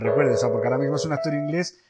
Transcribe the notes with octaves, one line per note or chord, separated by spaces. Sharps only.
G#4 A#4 B4 C#5 D5 E5
E5